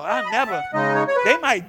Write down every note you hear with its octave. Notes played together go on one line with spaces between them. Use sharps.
D#5
B5
A5
E5
F#5
C#3 G#3 D#4 D#5
C#5
C#5
B4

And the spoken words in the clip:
I never, they might,